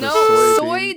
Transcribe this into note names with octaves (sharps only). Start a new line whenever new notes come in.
A4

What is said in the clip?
no, soy. soy